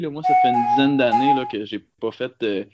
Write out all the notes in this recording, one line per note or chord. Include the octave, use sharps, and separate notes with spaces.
F#5
G#5
G#5